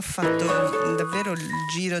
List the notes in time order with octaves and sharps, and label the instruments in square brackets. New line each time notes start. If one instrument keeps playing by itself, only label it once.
[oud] A2 A#4 D#5 [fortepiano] E3
[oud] F#2 D4 C#5 [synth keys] C#6 D#6 F#6
[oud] A4 C#5
B4
[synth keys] B5 A#6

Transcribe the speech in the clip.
fatto davvero il giro